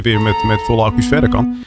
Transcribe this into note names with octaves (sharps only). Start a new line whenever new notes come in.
A4 A#5
B3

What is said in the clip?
weer met, met volle accu's verder kan.